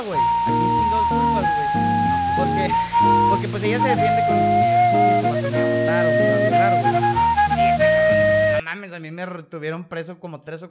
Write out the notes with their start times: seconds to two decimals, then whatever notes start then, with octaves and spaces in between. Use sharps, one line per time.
0.14 A#1 A#5
0.46 A#2 A#3 D#4 A#4
0.78 D#2
1.11 D#3 A#3 C#4 A#4
1.42 G#1 G#5
1.74 G#2 F3 A#3
2.05 F2
2.37 D#3 A#3 D#4 G#4
2.69 A#1 A#5
2.93 A#5
3.01 G#2 G#3 F4 A#4
3.33 A#2
3.65 G#3 D#4
3.79 A#5
3.88 G#5
3.96 G#1 F5
4.29 G#2 G#3 F4 G#4
4.61 A#2
4.92 G#3 D#4 G#4
5.23 A#2 F5
5.33 D#5
5.42 C#5
5.51 A#3 C#4 F4 A#4 D#5
5.88 A#2
6.19 G#3 C#4 G#4
6.50 A#2 F5
6.83 A#3 F4 G#5
6.93 F5
7.01 G#5
7.14 D#2 A#5
7.36 G#5
7.47 D#3 A#3 G#5
7.57 F5
7.78 A#1 D#5
8.10 G#2 G#3